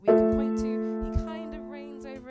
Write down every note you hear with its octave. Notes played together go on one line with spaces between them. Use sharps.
A3 F4 A4 E5